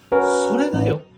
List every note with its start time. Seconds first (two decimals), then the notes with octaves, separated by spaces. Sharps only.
0.12 C#4 F#4 A#4 B4
0.73 A1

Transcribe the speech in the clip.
それだよ。